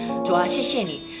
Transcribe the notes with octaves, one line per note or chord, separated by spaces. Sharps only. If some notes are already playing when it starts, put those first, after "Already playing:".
Already playing: A#2 F3
C#4
D4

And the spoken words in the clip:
主啊，谢谢你，